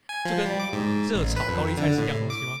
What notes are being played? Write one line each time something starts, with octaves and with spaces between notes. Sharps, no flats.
G#5
F3
G3
D6
G#2
A1
B4
F2
D3
A2
D6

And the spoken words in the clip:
就跟热炒高丽菜是一样东西吗？